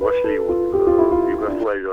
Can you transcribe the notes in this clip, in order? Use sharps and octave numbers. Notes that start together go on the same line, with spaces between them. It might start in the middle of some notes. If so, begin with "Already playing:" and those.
B4
A4
F4
G4
F4
E4
F4
D4